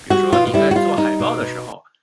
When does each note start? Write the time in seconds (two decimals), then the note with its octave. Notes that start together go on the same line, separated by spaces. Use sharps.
0.10 G3 F#4
0.32 B2 F4
0.47 F4
0.54 G3 E4
0.71 F#4
0.75 G3 F4
0.97 G3 D#4
1.20 B2
1.42 B2